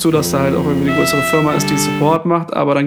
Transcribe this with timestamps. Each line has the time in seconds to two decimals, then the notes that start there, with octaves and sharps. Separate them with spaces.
0.13 F2
0.90 E5
1.49 D3 G3 A4